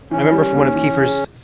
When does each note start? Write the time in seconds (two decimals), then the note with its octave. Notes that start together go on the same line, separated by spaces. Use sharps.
0.11 E3 C#4
0.32 G3
0.54 D#2
0.75 E3
0.97 C#3